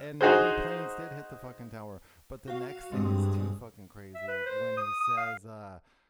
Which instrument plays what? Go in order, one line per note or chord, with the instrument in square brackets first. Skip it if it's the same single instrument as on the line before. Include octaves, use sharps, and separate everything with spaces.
[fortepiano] D#4 F#4 G#4 C5
[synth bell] F#4 F5
[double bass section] G2 [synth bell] G#3 C4 D#6
[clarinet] E5
B4
C5
D#6
D#6
F5